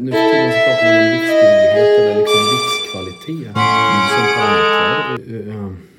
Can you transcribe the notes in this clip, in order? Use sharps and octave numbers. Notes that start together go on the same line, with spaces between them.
E4 A4
E5
E4
D#5
G#4
D6
A2 C#4 F#5 C6 B6 D7
G#4 G#5
G#3 A4